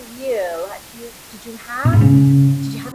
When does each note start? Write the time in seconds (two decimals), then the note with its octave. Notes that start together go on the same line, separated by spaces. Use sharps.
1.85 B2
1.93 G#2
2.01 C#3